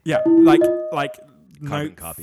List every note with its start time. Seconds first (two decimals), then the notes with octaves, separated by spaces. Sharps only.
0.14 D#5
0.26 E4
0.37 E4
0.49 F4
0.61 D#5